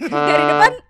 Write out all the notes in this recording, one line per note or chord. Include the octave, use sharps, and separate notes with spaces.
D3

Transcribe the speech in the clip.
Dari depan